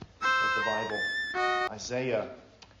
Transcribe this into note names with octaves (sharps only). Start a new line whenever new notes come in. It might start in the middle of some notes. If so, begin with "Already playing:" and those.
C5 E6
A#5
A6
F#4 D#5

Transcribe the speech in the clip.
of the Bible. Isaiah